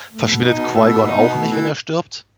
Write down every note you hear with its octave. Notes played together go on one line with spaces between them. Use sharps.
A3
B2
D#4
B2
A3
B2
D#4
B2
A3
E3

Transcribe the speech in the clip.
verschwindet Qui-Gon auch nicht, wenn er stirbt.